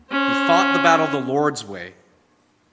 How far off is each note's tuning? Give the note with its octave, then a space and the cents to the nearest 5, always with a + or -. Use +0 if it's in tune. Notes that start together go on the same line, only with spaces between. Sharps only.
C#4 +0 C5 +35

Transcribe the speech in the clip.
He fought the battle the Lord's way.